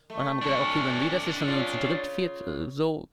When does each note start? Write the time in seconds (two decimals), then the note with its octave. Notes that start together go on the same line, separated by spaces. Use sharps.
0.10 A3
0.42 D4 C#5
1.45 C#3 C#4 F4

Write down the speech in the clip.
Und haben gedacht, okay, wenn wir das jetzt schon so zu dritt, viert äh, so